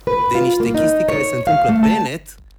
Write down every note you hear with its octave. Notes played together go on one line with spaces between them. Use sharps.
B4
F4
A#3
D#4
C#5
F5
A3
A5